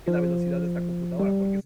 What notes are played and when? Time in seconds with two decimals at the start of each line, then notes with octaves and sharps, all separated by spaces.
0.08 F3
1.20 G3